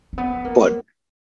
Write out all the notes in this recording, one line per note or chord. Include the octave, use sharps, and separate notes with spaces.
A#3
B3
A#3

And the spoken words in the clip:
but